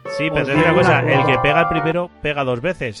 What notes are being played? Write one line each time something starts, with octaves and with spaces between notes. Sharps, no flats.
A4 C#5
F2 E5 B5 G6 A6 C7
B2
C5 D5 F5 G5 B5 D6
F5 D6
F#4 A#4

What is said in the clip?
Sí, pero Os te digo una cosa, el que pega el primero pega dos veces.